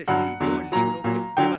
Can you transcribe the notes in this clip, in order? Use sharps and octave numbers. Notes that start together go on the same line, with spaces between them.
G2 D3 F#3 F#5
E2 D3 F#3
A#2 F#3 A#5
A#2 F#3
D3 F#3 G5